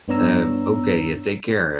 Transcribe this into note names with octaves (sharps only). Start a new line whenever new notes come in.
G2 B3 D4 C#5 A#5 E6